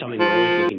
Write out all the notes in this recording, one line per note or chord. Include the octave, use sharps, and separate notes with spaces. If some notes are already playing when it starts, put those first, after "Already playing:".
F3